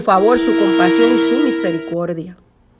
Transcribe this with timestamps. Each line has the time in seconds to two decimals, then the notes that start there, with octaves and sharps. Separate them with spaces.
0.15 E4 A#4